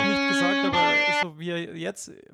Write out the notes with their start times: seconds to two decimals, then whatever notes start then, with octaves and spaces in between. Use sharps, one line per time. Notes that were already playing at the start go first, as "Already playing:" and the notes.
Already playing: C#4
0.73 D4